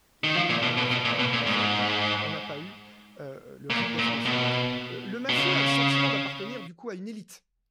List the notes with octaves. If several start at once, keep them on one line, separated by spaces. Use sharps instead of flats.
D#3
F3
A#2
B2
B2
B2
A#2
B2
A#2
G#2
A#2
A#2
B2
B2
C#3